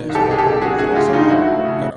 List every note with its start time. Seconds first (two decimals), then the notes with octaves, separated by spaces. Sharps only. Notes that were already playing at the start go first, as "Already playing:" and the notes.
Already playing: D#3
0.09 C2
0.15 G4 A4
0.27 C3 G#4
0.38 G4 A4
0.44 C2
0.61 F#3 F#4 G#4
0.78 A3 F#4 G#4
0.95 C#3 F4 G4
1.13 C#2 D#4 F4
1.30 F#3 E4 F#4
1.47 A3
1.65 C#3